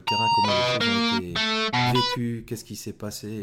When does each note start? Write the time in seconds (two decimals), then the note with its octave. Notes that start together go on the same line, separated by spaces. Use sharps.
0.08 A#5
0.44 B4 D#5
0.81 A#3
1.36 A3
1.73 B2
1.95 B4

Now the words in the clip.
terrain comment les choses ont été vécues, qu'est-ce qui s'est passé.